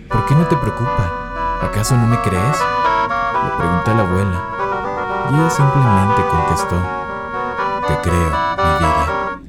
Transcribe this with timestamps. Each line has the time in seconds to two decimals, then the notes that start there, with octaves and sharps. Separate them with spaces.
0.10 G3 B4 D5
0.35 B3 E4
0.60 F#3
0.85 B3 D4
1.09 B3
1.35 E4
1.60 F#3 C#5 E5
1.85 C#4 F#4
2.10 A#3
2.34 D4 F#4
2.52 C#5
2.60 B3 B4 D5
2.84 E4 A#4 C#5
3.09 A#3 A#4 C#5
3.34 E4 G4 B4
3.59 A#3 A#4 C#5
3.84 C#4 F#4
4.09 B3
4.34 E4
4.52 A#4
4.58 G3 G4 B4
4.71 F#4 A#4
4.83 B3 D4 G4
4.96 F#4 A#4
5.09 G3
5.33 B3 F#4
5.55 C#5
5.58 F#3 G4 B4
5.84 C#4 E4
6.08 B3
6.34 D4 F#4
6.58 G3 A#4 C#5
6.83 C#4 F#4
7.08 G3
7.33 B3 F#4
7.58 G3 B4 D5
7.82 B3 D4 D5 F#5
7.98 F#5
8.07 B3 C#5 E5
8.32 E4 D5 F#5
8.57 G3 D5 F#5
8.82 A#3 E4 C#5 E5
9.07 G3 A#4 C#5
9.26 A#4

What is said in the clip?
¿Por qué no te preocupa? ¿Acaso no me crees? Le pregunté a la abuela, y ella simplemente contestó, Te creo, mi vida,